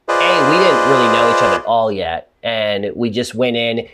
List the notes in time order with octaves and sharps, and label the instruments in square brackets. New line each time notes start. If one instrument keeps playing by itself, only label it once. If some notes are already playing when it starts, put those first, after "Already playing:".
[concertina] F4 G#4 B4 C5 D5 D#5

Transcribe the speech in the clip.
a we didn't really know each other at all yet, and we just went in,